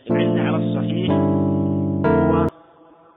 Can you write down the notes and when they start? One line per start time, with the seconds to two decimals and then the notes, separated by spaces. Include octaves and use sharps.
0.09 A#2 F3 A3 D4
1.07 G2 D3 G3 C#4 E4
2.04 F2 D3 A3 E4 A#4